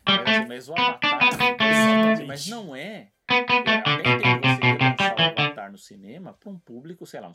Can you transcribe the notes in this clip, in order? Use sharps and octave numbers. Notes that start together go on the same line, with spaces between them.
G3
A3
B3
D4
B3
B3
A3
B3
B3
A3
D3
B2
B2
C3
B2
C3
G3
E3
D3